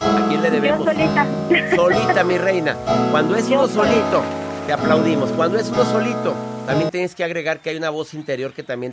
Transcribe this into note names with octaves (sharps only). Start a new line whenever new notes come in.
G#2 F#3 A3 E4 G#4
F#2 D#3 G#3
B2 A3 D#4 F#4
B2 F#3 A3 E4 G#4
F#2 E3 A3 D#4 G#4
B1 A2 G#3
B2 A3 D#4 G#4
D#3 G#3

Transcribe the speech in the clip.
¿A quién le debemos? Yo solita. Solita, mi reina. Cuando es Yo uno solito, te aplaudimos. Cuando es uno solito, también tienes que agregar que hay una voz interior que también